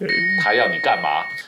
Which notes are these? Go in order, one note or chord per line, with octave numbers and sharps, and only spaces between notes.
A#6 C#7